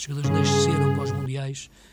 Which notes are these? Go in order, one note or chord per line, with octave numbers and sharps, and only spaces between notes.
G2 C#3 G#4